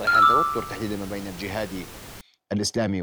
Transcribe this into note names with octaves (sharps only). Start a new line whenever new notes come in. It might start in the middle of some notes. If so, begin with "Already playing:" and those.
F6
E6
D6